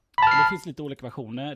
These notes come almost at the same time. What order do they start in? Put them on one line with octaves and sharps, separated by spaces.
B5 A5 F6 C7